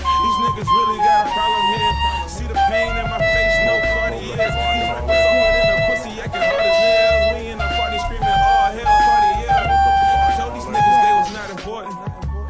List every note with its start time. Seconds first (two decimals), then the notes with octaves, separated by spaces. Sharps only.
0.05 C6
0.67 C6
0.98 G#5
1.30 A#5
2.56 G5
2.72 E5
2.87 F5
3.03 F5
3.19 E5
4.38 E5
4.45 F5
5.08 E5
6.33 F5
6.41 E5
6.51 C#5
6.59 E5
7.59 F5
8.22 G5
8.85 G#5
9.48 G5
9.58 F5
9.68 G5
10.74 G#5